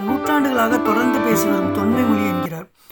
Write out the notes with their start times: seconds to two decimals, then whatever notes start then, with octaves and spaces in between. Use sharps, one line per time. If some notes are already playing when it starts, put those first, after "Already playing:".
Already playing: G4
0.09 D4
0.24 A4
0.39 A3
0.55 D5
0.70 D4 E4
0.85 A4
1.01 A3
1.16 D5
1.31 G3
1.47 D4
1.62 G2
1.77 G4
1.92 G3 C4
2.08 D4